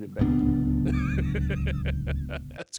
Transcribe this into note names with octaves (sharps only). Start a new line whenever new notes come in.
D1 C#2 B3 D4